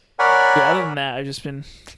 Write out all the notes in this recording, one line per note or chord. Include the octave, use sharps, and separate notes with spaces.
A#4 C#5 D5 F#5 G#5 B5